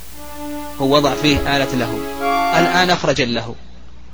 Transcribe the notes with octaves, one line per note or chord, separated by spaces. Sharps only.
D4
C#4 E4 G#4
F#4 F5 A5 C#6 D6
C4